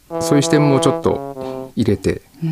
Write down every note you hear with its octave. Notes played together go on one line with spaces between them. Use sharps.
E3
E3
C#3
C3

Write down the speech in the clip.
うそういう視点もちょっと入れて、うん